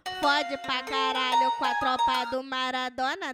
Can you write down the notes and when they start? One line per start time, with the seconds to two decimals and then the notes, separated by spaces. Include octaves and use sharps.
0.06 F#4
0.23 F5
0.64 C4
0.87 A4
1.15 B4
1.32 A#5
1.64 G#5
1.81 D#6
1.99 A#5
2.14 F6